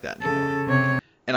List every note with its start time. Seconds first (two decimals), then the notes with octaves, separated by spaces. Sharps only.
0.22 C#3 A4
0.66 C3 C#5